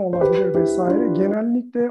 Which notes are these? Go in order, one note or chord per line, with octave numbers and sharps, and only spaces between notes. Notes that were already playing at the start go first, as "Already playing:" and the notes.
C5
G4 B4
E4 G4
D4 F4